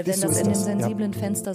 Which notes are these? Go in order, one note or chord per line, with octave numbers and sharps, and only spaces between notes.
A2 F3 A3
A2 F3 A3